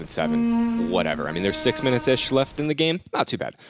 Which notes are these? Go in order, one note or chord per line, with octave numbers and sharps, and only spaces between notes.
A#3
D#4